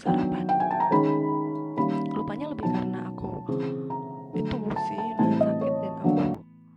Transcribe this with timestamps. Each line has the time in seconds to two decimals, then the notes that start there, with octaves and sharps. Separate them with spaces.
0.05 D#3 F#3 B3 D4 G5
0.49 G5
0.60 G#5
0.71 A5
0.80 A#5
0.91 D#3 G#3 C#4 B5
1.77 D#3 G3 A#3 C#4 B5
2.63 B2 F#3 B3 D#4 A5
3.48 C#3 E3 G#3 C4
3.90 A#5
4.33 D3 F#3 A3
4.76 A5
4.98 A5
5.19 A2 E3 G3 C4 A5
5.41 D#5
5.61 C#5
6.04 D3 F#3 A#3 D4